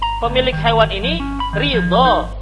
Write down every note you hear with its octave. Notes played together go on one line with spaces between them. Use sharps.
A#5
D2
D#3
F3
C#4
B5
D#3
F3
D#4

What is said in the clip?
pemilik hewan ini ridho